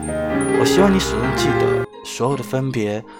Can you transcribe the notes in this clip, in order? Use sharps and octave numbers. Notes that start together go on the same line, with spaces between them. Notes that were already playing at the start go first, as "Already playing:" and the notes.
Already playing: D#2
D#4
C#3 G3 C#4 G4
G4
G#4
G#4
C2 A#4
A#2 G3 G4
F4
G4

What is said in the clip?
我希望你始终记得，所有的分别